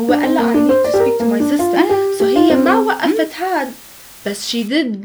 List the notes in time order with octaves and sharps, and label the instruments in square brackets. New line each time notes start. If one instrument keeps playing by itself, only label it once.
[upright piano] D4
C4
A#3
D4
C5
D5
G4
A#4
A#3
D4
F4
G4
G4
F4
C4
C4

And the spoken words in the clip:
هو قال لها I need to speak to my sister آه. so هي ما وقفت هاد بس she did